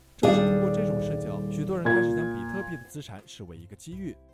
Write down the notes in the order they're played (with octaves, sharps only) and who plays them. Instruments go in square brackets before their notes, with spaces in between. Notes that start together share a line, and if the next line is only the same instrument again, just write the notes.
[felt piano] D#1 D5 [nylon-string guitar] G3 D4 G#4
[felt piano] A#2 G#6